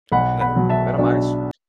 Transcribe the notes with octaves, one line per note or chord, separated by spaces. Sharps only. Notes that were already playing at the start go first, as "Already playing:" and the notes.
B1 F#5 B5
F#5 B5
B2 F#3
E5 A5
B1 D4 F#4